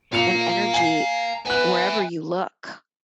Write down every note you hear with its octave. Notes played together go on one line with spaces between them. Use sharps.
A#2 F5 A#5 C#7 F7
G#5 C7
B3 E5 G#5 F#6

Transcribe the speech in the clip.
And energy, wherever you look,